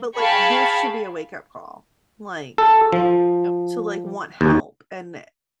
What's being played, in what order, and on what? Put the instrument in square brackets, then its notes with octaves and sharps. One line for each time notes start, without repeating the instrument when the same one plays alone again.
[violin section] G#4 F5 G5 A5 B5 C#6
[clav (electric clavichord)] A4
F3
D#2